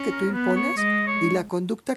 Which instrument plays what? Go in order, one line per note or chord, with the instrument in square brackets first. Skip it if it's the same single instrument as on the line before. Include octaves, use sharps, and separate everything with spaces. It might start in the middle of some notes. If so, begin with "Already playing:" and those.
Already playing: [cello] C#4
[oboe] A#4
[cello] B3 [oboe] B4
[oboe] C#5
[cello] G#3 [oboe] D#5
[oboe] C#5